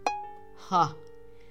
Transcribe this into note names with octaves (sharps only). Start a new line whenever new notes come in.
G#5